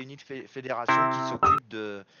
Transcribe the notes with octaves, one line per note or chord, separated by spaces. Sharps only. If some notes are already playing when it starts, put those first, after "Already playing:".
C3 C4 E4
D#6 E6